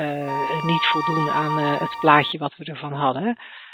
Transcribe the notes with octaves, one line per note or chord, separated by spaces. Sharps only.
A#5 D6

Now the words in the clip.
niet voldoen aan het plaatje wat we ervan hadden.